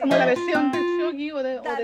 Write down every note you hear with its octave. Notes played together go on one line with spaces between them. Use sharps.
F3 D#4 G4 C5 D#5 E5
F4
C4
F4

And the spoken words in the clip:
como la versión del shogi o, de- o Claro.